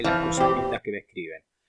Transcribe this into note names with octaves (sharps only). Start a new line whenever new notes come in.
E3 F3
C4 G4